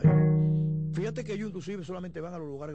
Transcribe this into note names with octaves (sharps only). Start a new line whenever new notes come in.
D#3 F#3